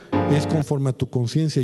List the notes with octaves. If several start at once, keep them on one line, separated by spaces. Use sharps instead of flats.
G2 D3 F3 A#3 D4 G#4 C5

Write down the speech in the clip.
es conforme a tu conciencia.